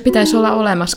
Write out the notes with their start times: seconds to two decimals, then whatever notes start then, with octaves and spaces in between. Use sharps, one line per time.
0.09 F#4
0.21 D#4
0.33 G#4